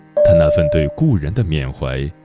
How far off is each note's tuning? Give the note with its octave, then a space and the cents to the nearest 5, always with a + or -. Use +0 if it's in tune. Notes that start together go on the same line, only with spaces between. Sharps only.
D5 +15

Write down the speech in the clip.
但那份对故人的缅怀，